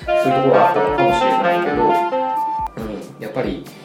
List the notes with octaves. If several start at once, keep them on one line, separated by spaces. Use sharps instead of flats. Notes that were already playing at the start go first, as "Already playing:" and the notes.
F4 D#5
F5
C4
G5
F3
A5
D3 A#5
F4
A5
C4
F3 G5
D3
A5
F4
C4 A5